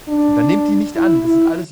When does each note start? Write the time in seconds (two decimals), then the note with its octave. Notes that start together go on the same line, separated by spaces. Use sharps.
0.08 D4
0.96 E4
1.26 E4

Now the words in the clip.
Dann nehmt die nicht an. Das sind alles